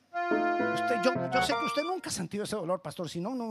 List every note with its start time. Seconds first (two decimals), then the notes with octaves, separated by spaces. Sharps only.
0.14 F4
0.31 A3 D#4
0.59 A2 B4
1.15 C3 F3
1.32 D2 F#3 F#5
1.51 A#4 F5 A#5 D6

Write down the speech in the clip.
Usted, yo, yo sé que usted nunca ha sentido ese dolor, pastor, si no, no